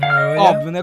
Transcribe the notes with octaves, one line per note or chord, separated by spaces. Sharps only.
F5
F6
D#5